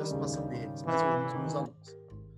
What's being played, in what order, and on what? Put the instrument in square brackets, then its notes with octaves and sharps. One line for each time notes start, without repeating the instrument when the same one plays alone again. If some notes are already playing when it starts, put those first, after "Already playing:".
Already playing: [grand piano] D#3 G3
C#3
[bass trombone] E3
[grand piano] D#3
E3